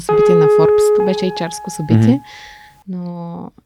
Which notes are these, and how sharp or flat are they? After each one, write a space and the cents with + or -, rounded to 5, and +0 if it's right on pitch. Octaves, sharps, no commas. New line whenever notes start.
G#4 +20
G#5 +20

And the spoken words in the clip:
събитие на Forbes, то беше HR-ско събитие, mm-hmm. но